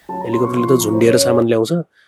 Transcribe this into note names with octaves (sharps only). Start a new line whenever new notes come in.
F#3 A5
A#5
C3 C6
C#6
F3 C6
C#6
C3 A#5
C5
F#2 C#5
C#5